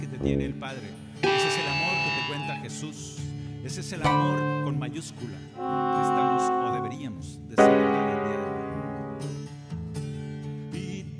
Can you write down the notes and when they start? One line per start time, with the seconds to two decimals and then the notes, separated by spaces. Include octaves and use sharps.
0.21 C#2
1.24 G4 G#5 B5
4.04 D3 C5 D5 F#5 B5
5.58 C4 F#4
7.58 G#3 C#4 G4 B4 D#5 F#5